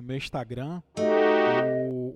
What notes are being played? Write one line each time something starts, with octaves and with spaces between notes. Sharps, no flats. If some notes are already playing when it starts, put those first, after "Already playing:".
A3 D#4 F#4 G4 D#5